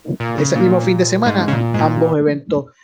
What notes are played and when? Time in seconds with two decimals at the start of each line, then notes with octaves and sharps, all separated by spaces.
0.20 A#2
0.38 C#3
0.55 A#2
1.26 G#2
1.48 C#3
1.53 A#2
1.74 G#2
1.79 A#2